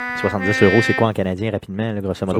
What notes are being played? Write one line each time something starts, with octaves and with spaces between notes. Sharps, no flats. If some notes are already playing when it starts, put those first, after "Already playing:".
Already playing: B3
C4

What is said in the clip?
Puis 70 euros, c'est quoi en canadien rapidement, là, grosso modo?